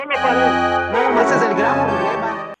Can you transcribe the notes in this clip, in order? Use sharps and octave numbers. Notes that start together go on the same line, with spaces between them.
F2 D#5 G5 G#5 F#6
G#4 A#4 B4 F#5 G5
A3 C#4 E4 F#4
F2 C#3 G#3 C#4 G#5 A5
E3 G#3 G4 C#5 A5 G6
D5 D#5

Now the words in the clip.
solo para él, nada más. Ese es el gran problema